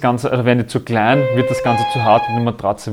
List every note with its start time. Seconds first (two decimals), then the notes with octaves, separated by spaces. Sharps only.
1.10 C5
1.65 G#5